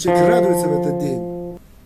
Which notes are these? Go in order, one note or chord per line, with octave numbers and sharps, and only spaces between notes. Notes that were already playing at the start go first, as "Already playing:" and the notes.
F3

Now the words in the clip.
человек радуется в этот день,